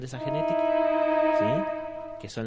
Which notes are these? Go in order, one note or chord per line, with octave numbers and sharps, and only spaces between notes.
D#4 E4